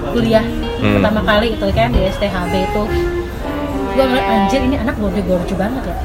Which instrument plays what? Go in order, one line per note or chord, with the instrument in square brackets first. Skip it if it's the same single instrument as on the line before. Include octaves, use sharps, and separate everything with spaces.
[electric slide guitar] C3
A#3
D#4
A#4
C4
F#2
F#3
G#4
D#4
C3
C5
C#5
[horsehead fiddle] G#4
F4
[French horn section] E3 D4
G3